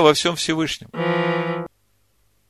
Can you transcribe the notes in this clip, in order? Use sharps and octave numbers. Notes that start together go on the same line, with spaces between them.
E3 F3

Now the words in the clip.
во всем Всевышнему.